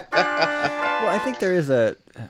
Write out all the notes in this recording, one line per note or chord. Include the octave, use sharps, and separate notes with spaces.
D4 F4 G4 G#5 F#6
B4 D5 F5 A5 C6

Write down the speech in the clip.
Well, I think there is a